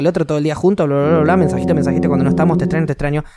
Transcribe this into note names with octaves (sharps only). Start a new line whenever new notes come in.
F2 F#3